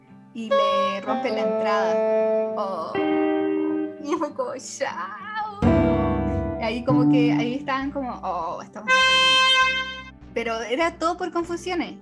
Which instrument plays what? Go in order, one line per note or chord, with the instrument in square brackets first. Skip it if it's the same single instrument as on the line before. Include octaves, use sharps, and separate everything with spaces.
[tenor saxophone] C#5
C4
A3
[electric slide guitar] D#4 G4
[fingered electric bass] C#2 [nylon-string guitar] G2 [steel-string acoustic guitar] A#3 B3 E4
[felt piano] D3
[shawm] C5